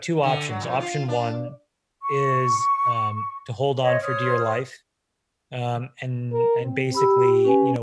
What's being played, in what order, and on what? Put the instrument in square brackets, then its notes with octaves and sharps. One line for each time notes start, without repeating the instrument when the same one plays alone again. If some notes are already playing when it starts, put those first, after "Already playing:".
[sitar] D3
F#3
F2
F4
D4
[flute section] C#6
C5 C#5 D#5 E5
C5 C#5 D#6 F6
[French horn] A#4
C4
[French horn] G4 [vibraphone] B5 E6
[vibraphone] C#4 B4 G#5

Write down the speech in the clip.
two options. Option one is um, to hold on for dear life um, and and basically you know